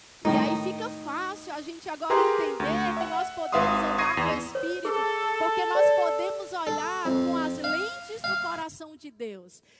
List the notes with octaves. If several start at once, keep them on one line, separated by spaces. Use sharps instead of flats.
A2 D#3 D#4
G4 G#4 A#4 B4 A#5 C6
D2
E5 F#5
G#1 B4 E5 F5 C6 D#6
C#6 D#6 G#6 A#6 C7 D#7
E2
C#5
G#4 A4
D5
A4
F2
F5
F5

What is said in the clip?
E aí fica fácil a gente agora entender que nós podemos andar no Espírito, porque nós podemos olhar com as lentes do coração de Deus.